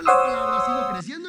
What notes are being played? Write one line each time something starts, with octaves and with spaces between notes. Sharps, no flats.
C5 C#5 F#5 C6 D#6 E6